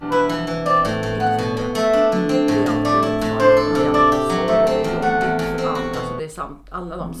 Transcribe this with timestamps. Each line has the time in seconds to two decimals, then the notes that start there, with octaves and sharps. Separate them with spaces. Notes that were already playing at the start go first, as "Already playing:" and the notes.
Already playing: E2 B2 G3 D4
0.11 E4 B4
0.29 E3
0.47 E3
0.66 C4 D5
0.85 A2
1.03 A2
1.20 B3 F#5
1.39 B2
1.57 B2
1.75 A3 E5
1.93 D4
2.12 D3
2.29 C4
2.48 A2
2.66 A2
2.85 A3 D5
3.03 E4
3.21 A2
3.40 D4 C5
3.57 A4
3.75 C3
3.94 E4 D5
4.12 G4
4.29 F#3
4.48 A3 E5
4.67 C4
4.84 E2
5.02 A3 F#5
5.21 E2
5.39 E2
5.58 C4
5.75 F#4
5.93 B2